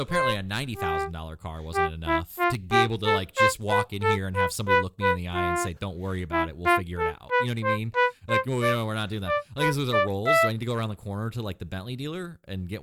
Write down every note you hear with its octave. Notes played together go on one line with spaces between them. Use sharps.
C5
G4
G4
E4
F4
G4
A4
C5
B4
A4
B4
B4
B4
F4
E4
F4
A4
B4
C5
B4
C5
D5
D5
B4
D5
E5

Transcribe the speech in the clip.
Apparently, a ninety thousand dollar car wasn't enough to be able to like just walk in here and have somebody look me in the eye and say, "Don't worry about it. We'll figure it out." You know what I mean? Like, well, you know, we're not doing that. Like, is it a Rolls? Do I need to go around the corner to like the Bentley dealer and get